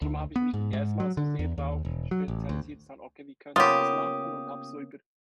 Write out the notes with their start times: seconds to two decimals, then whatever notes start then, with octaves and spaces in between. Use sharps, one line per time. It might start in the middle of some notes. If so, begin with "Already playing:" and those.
0.02 D2
0.36 B3
0.54 G#2
0.73 G#2
1.00 F#3
1.17 D3
1.39 E2
1.58 D#2
1.85 E1
2.11 F#3
2.28 A1
2.49 D2
3.56 C#3 A#3 B3 F4 G4 D#6